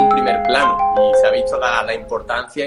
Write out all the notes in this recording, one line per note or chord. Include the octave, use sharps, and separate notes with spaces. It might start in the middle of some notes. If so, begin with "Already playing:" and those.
Already playing: G#3 G5
E6
F5
F5
C6
G5
C5
C5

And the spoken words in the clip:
un primer plano y se ha visto la, la, importancia